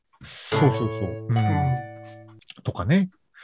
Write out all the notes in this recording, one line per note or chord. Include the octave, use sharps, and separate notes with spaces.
A2 G#3 D4 A4
C#5
D5 F#5